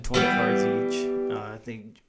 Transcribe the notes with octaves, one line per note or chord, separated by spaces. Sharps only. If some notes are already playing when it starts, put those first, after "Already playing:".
E3 G3 B3